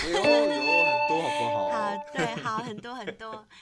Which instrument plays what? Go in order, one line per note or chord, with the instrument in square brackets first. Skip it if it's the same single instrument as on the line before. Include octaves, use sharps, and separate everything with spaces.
[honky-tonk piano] D4 [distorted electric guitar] A5